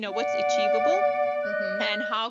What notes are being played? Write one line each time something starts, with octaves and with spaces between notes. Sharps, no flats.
D5 F#5
D#5 F#6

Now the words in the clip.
know, what's achievable. Mm-hmm. And how